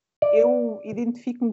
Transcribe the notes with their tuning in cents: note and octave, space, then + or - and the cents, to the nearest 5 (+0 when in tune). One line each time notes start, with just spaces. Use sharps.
D5 -5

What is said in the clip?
eu identifico-me